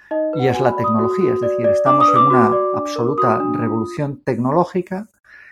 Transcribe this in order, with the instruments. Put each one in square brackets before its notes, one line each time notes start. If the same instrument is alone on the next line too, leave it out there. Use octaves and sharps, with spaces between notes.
[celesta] D#4 D#5
B4
F#5
F#4 G#5
B5
D5
D#6
F#4
F#4
D5
D5
D4 D6
D#6
B4
D6
F#4
D5
D4
A#4
F#4 D#6
D4
F4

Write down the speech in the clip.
Y es la tecnología. Es decir, estamos en una absoluta revolución tecnológica